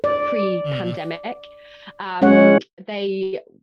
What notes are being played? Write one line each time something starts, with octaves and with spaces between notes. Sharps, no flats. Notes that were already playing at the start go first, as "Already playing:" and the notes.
D5
G#3 C#4 C#5 F#5